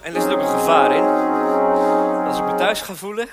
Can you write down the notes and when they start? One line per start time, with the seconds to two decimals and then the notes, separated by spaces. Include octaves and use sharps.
0.14 F#3 C4 C#4 D#4 G#4